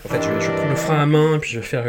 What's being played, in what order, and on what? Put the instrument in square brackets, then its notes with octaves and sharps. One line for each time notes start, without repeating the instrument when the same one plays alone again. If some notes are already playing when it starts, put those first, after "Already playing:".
[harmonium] G2 G3 A#4 [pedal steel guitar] E3 C4 [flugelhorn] D4 [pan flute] D#5